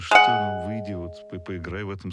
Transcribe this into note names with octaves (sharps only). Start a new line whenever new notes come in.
G#3 F#5